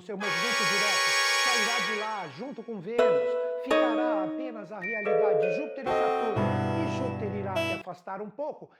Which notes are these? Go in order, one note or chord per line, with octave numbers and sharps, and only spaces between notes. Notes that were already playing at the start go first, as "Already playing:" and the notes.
G4 A#4 B4 C#5 G#5 C#6
B4 E5
D#4 C#5 D#5
A#6 D7
G#4 A4 B4 D5 D#5 F5
C5 C#5 D#7
C4 F#4 A4 D#5
G2 B2 E4
E4